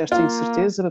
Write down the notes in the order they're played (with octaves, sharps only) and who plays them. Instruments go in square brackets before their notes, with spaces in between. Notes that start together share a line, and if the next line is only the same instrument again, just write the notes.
[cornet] A#3 [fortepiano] F4